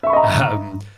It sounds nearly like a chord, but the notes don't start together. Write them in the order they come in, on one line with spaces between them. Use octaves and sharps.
E5 C#6 B5 D#5 A#5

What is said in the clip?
Um,